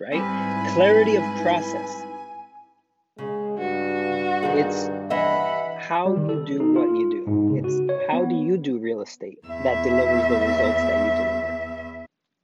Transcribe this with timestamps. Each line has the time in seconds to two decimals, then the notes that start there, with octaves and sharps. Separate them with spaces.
0.12 G#2 G3 C4 E4 B4 G#5
3.18 C#3 G#3
3.58 G2 F#4
4.43 D#3 G#4
5.10 E3 D#5 E5 F#5 B5
6.06 G3
6.17 D#3
6.29 A4
6.60 D#4
6.76 F4
7.27 G#2
7.50 C#3
7.64 F#4
7.89 C#5
8.13 B3
9.46 E2 E5